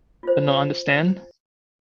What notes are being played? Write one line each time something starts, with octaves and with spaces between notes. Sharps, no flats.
F4 C5